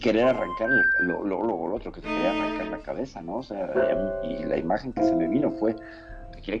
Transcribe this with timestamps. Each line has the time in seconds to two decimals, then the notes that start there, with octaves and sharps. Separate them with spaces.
0.22 C6
0.67 G6
2.02 A3 D#4
3.75 G4 C5 C#5 E5 F#6
4.97 E4 C5 E5 F5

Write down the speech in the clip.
querer arrancar lo, lo, lo, otro, que se quería arrancar la cabeza, ¿no? O sea, y la imagen que se me vino fue que quería